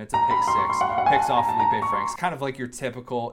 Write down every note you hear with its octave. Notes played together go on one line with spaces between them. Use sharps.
A#5
B5
C6
C#6
C6
F#5
F5
F#5
G#5
A5
A#5
A5
A#5
C#6
C6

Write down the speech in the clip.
It's a pick six. Picks off Felipe Franks. Kind of like your typical.